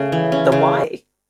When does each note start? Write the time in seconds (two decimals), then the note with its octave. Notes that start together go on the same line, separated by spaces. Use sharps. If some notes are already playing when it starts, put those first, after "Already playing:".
Already playing: C#3 A3
0.12 E3
0.32 C#4
0.52 C#3